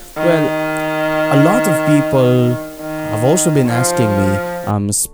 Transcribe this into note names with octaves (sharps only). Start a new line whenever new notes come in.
D#3
D#3
F3